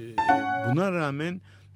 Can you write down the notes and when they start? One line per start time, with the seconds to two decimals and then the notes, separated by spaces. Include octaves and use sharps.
0.18 A5
0.29 C#4 F#5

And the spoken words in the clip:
buna rağmen